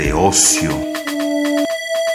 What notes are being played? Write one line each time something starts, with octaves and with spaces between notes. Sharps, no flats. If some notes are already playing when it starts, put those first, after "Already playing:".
Already playing: D#4
D#4
D4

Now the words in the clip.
De ocio.